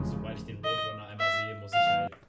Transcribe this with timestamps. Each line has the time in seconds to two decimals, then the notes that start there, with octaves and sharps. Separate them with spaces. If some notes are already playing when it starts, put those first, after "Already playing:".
Already playing: F1 E2 C#3 F3 G#3
0.64 D#5
1.19 E5
1.73 D#2 D#3 F#3 A#3 F5